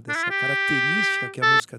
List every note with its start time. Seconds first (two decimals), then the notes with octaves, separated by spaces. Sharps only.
0.09 D4
0.16 E4
0.23 F4
0.30 G4
1.43 A4